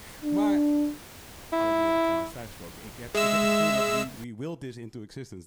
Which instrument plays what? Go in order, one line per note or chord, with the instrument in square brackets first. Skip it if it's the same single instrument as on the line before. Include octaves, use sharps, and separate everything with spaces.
[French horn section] D4
[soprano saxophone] E4
[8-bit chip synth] G#3 E6 [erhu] E5